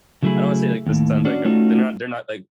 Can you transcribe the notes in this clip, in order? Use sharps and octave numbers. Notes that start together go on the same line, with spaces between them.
C#3 F#3 A3 E4 G#4 B5
D#2 A2
C#4 D4 F#4 D5
A3 C#4 D#4 F4 F#4